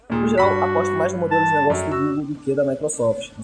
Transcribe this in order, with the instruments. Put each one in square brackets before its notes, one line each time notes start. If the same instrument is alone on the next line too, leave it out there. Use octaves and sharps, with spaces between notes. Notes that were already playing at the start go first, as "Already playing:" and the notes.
[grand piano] D#2 A#2 [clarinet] G#4
[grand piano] G2 B5 B6 [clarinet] F#4
[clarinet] A5
[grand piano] F#2 F#3
[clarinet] F#4 [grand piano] E6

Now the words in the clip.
No geral, aposto mais no modelo de negócio do Google do que da Microsoft, no